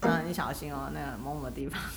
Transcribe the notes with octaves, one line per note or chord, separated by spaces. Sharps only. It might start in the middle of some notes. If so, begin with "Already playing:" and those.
A1 A#3 D5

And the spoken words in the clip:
啊，你小心哦，那个某某地方